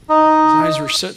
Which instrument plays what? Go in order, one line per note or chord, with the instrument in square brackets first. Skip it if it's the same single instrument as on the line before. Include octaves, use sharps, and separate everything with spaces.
[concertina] D#4